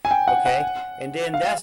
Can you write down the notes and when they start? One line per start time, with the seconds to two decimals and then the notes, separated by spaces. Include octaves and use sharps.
0.05 G#5
0.11 G5
0.28 F#5
0.46 F#5
1.34 F5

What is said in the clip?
okay, and then that's